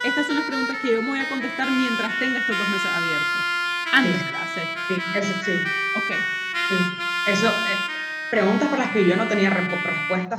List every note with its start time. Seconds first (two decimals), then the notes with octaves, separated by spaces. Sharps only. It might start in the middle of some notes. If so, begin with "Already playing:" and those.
Already playing: B4
0.28 A#4
0.50 A#4
0.73 A4
1.18 D#4
1.41 E4
1.62 F4
2.08 F#4
2.51 F4
3.86 E4
4.31 E4
4.75 F4
4.98 E4
5.21 E4
5.42 F#4
5.64 G4
6.10 F#4
6.54 F4
6.99 F4
7.88 D#4
8.33 C#4
8.79 D4
9.68 D4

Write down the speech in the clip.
estas son las preguntas que yo me voy a contestar mientras tenga estos dos meses abiertos? Antes la haces. Sí, eso, sí. Ok. Sí, eso, eh, preguntas para las que yo no tenía respuesta,